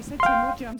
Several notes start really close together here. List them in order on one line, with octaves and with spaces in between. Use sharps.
C6 F5 G5